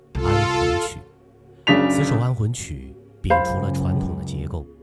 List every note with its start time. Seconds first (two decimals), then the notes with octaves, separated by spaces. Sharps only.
0.15 C2 F4 A4
1.67 F#1 C#3 D4 B6 F7
3.30 C#2 F#2 C5 F5 B5